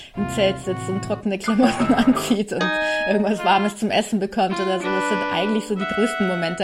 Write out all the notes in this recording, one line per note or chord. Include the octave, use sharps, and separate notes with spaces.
A1 D#2 C3 F4
A2 C3 E3 F#4
D6 F#6 C7
A1 A#2 C#5 G5
C#2 F#2 E6
G#1 A3 G4 D6
D#4 G#5
F4
F4
D4 B4
E5 F#5